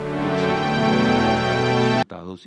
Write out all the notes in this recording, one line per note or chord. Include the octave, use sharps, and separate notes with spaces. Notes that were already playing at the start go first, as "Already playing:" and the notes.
Already playing: F#2 D3 A3
G5
E2 B2 F#3 A3
G5
B2 A3
A5